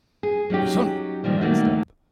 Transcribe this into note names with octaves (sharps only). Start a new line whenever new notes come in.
G#4
F#3 C#4 D#4 G4
A#2 D#3 F3 G3
D#3 A3 A#3 C4 D#4 F#4